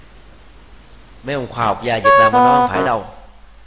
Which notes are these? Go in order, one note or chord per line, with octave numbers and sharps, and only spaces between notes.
C#5
B3
F#2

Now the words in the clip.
Mấy ông khoa học gia việt nam mới nói không phải đâu.